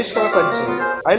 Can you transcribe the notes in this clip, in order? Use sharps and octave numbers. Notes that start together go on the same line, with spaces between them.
G3 F4 E5
C4 F4 F#4 D5 F5
A#3 A#4
B3 F4
G#4 A#4 C5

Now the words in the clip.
isso que ela está dizendo. Aí